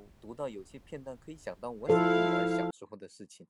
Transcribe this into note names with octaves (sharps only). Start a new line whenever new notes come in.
F3 E4 A4 C5 F5